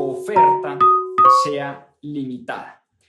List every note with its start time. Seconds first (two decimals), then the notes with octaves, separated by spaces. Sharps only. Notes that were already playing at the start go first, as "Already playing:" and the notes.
Already playing: F#4
0.35 F#4 A#5
0.80 F#4 D#6
1.18 D#6
1.24 C5 C#6